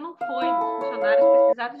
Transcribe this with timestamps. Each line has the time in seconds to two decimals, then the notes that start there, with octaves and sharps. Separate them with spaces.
0.21 F5
0.41 E4
0.61 A4
0.81 C#5
1.01 F5
1.21 E4